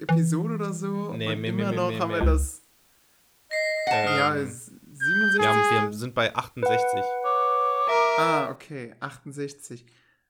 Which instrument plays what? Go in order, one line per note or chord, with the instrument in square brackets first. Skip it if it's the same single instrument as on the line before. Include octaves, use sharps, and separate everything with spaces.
[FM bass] E3
C#2
[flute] D#5 [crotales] A#6 C7
[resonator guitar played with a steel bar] F#5 A5 [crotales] A#6
[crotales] D#6 F6 C7
[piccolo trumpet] G6
G#4
[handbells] B4 F#5
[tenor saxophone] C#5 [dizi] D6
[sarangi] A#4 [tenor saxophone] E5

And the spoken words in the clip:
Episode oder so. Nee, und mehr, immer mehr, noch mehr, haben wir das, Ähm, ja, ist 67. wir, haben, wir sind bei 68. ah, okay, 68.